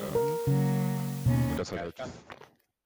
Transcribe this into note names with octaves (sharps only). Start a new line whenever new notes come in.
A#4
C#3 F#3 A#3
D#2 B2 B3 C#4